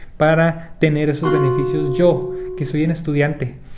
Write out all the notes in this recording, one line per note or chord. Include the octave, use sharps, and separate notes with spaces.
F4 F#4 C6